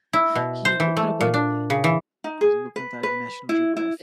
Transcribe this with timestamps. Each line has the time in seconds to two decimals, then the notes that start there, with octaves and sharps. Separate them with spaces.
0.13 E4
0.35 B2
0.65 C5
0.80 E3
0.97 A3
1.21 A#2
1.34 D4
1.70 C#3
1.84 E3
2.24 D#4
2.41 G#4
2.76 B4
3.03 B4
3.49 E4
3.77 E4